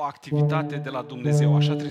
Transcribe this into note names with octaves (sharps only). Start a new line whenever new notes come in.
D3
D3